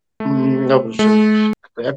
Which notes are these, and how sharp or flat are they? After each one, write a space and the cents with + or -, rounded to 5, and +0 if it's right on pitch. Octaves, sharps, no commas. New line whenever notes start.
A3 -15
A3 -45